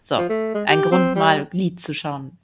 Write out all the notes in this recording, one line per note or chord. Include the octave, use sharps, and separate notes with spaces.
F3
A3
G#3
G4
C4
G3